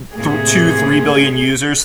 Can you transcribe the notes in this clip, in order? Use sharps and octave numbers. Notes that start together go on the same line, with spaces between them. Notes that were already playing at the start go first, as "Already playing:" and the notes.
A2 C3 A#3 G#4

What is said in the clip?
th- two, three billion users.